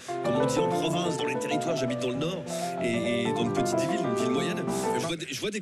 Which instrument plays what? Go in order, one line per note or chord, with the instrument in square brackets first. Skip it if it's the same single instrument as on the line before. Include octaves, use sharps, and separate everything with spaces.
[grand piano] C3 F4
D2 D5
A4
C4 B4
F3 A4
D3 F4
E4
F2
F4
B2 A4
D4 A4
A3 B4
B2 F5
D4 E5
E5
B3
D5
B2
E2
B3
F3 E5
C3 F5
F2 E5
G2 D5
G3 D5
D3 A4
F4
G2 G4
B2 F4
C4 E4
G3 F4
B2 G4
A3
F3
C3
C2
B3 A4